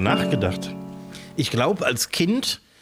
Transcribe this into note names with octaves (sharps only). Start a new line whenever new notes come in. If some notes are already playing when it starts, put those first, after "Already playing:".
C#3 F#3 A3 D5 E6 F7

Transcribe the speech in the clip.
nachgedacht? Ich glaube, als Kind